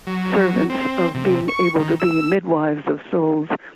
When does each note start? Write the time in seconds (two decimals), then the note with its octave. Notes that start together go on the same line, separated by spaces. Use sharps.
0.07 F#3
0.69 C4
1.15 C3
1.48 C#6
1.79 D#3
2.00 E6